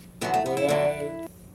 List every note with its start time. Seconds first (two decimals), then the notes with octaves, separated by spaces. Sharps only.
0.21 E2 D3 F#3 B3
0.34 A3
0.46 B3
0.57 E4
0.69 E2 D3 F#3 E4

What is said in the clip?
我觉得